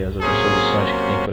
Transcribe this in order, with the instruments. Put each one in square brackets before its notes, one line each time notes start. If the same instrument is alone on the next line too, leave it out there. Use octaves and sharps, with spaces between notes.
[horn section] C3 F#3 A#3 C#4 G#4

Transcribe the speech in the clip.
as outras soluções que tem por